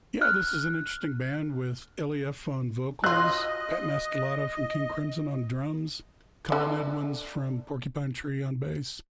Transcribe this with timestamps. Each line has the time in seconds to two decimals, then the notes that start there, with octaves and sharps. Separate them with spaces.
0.21 F6 F#6
3.04 F#3 F4 D#5 F#6
6.52 D3